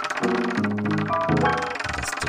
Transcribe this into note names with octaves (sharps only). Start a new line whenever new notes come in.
F#3 A#3 B3 F4 F#4
G#2
G#2 D#3
E5 B5 D6
E2 C3 A3 C4 D#4 F#5
B4 F#5 G#5 C#6 E6 G6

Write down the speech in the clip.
Das